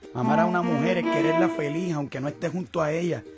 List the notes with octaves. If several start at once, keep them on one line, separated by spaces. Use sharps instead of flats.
A3
A#3
E4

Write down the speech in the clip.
Amar a una mujer es quererla feliz aunque no esté junto a ella.